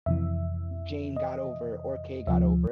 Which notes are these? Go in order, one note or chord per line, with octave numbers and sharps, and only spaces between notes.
F2 C3 E3 E5
D#5
D2 C3 F3 E5